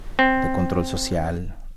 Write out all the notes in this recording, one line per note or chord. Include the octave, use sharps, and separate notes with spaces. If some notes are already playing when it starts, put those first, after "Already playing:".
C4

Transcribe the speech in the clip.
de control social